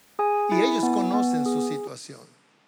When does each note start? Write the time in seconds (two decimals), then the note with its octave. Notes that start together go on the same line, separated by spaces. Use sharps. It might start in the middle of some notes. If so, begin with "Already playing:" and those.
0.19 G#4 G#5
0.52 E4
0.83 B3
1.14 B3
1.46 G#4